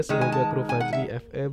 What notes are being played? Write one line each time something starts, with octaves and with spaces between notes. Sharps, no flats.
D#3 G#3
G#5
A5
G#5
F#5
E5